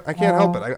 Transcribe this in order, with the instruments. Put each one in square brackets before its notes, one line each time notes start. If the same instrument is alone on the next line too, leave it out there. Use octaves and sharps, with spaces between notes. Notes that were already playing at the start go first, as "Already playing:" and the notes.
[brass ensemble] F3